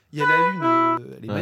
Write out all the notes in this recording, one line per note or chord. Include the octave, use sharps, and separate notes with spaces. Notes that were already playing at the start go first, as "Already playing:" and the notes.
B4
E4